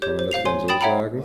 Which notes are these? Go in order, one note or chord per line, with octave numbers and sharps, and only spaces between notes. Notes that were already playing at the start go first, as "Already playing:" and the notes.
G4 C#5 G6
C5
C5 F5 C7 F7
C5 C#5 G#5 C6
G5 B5 D#6 A6 E7
C#5 E5 F#5 G5 A#5 B5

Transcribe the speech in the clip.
Kann man das dann so sagen?